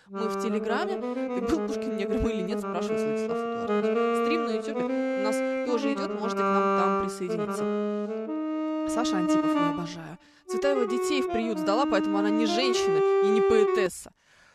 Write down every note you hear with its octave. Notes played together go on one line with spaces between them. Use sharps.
G3
G#3
A3
G#3
G#3
A3
B3
C4
B3
A#3
G#3
A3
A3
G#3
G3
G#3
A3
A#3
G#3
A3
A#3
A3
A3
B3
C4
D4
C#4
G3
G#3
G3
G3
A3
G#3
G3
G#3
A3
D#4
D#4
D#4
D4
F#4
G4
G#4
F#4
F4
E4
D#4
F4
F#4
G4
F#4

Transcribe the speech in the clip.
Мы в Телеграме. Так был Пушкин негром или нет, спрашивает Владислав Эдуардович. Стрим на Ютубе у нас тоже идет, можете к нам там присоединиться. Саша Антипов, ой, обожаю. Цветаева детей в приют сдала, поэтому она не женщина и не поэтесса.